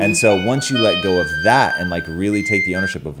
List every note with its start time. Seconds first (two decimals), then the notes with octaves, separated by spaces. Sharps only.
0.02 D#7
0.29 F#5
0.56 F#6
0.74 D#5
1.02 G6
2.32 C7
2.74 G6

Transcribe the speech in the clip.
And so once you let go of that and like really take the ownership of,